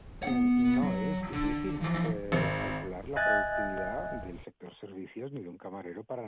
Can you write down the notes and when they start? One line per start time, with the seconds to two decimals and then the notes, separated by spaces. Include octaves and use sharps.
0.23 B3 F#5
0.82 F#3
1.32 D3
1.80 E3 F3
2.32 G#1
3.16 D#5 E5 G#5 F#6 G#6 A6